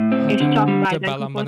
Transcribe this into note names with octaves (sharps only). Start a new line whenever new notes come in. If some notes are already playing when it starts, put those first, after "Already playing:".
Already playing: A2
C4
D3
G3